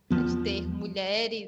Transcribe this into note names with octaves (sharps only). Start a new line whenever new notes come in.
E2 F3 B3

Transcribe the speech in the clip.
né, de ter mulheres,